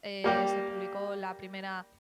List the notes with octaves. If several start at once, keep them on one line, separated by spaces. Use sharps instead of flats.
G3 A#3 G4